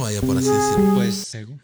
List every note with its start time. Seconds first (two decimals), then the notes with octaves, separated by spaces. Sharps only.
0.22 C3
0.43 G#4
0.77 G3